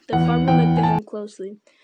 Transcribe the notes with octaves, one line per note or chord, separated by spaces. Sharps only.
E2 F#5
E2 G5
G#5
A5